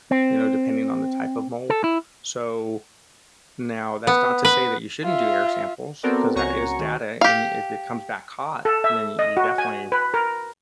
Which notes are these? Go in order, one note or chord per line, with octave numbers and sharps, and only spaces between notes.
C4
A4
E4
B3
B4
F4 E5
B3 C4 F#4 A4 A#4 D5
C#2 F#4 C#5 G#5 A#5 C#6
D#3
G4 F5
A4
E5
D#5
F#4
G#5
B4
A#4